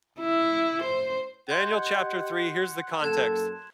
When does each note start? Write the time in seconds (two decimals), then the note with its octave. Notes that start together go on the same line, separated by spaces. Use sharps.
0.19 E4
0.83 C5
1.49 G4 D#5 F#5 C6 G6 G#6
3.02 F#2 F#3 A#3 A4 F#6 G#6 E7